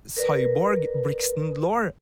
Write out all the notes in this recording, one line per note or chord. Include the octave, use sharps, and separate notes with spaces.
A#4 B4 D5